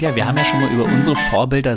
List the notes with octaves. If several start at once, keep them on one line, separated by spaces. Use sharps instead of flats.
C#5
C3
D#4 C#5 E5 F#5 A5 B5
G#4
F3 G#3 B3 D4
D5 E5 F#5 A5 C6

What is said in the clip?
ja, wir haben ja schon mal über unsere Vorbilder